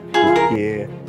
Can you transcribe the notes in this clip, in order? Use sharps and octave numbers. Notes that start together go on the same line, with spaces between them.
F4 G#4
E4
F4
A#4